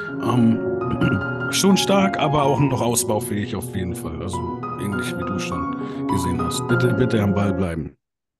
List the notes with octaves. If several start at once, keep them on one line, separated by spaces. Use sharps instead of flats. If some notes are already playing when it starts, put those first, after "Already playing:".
Already playing: G#3 F6
C#3
A#2
C#4
F#3
A#2
B2 D#6
C#4
F6
G#3
B2 F6
C#3 F6
A#3
F#3 G#5
C#3
A#2 F5
C#4 G#5
G#3
A#5
A#2
A#2 B5
B3
F#3
A#2
B2
B3
G#3
B2
A#2
B3
G#3
A#2
B2 B5
B3
G#3 D#6
B2
B3 F6
F3
B3 D#6
F3
C#3 C#6
B3
G#3
C#3
B2 B5
B3
G#3 D#6
B2
F3 F6
C#4
G#3
F3
F3
C#4